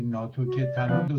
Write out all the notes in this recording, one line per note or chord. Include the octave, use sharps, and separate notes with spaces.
F#4
D5
D#2 G6
F3 B3 D5 F5 F#6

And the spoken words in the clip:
ناتو که تنها دو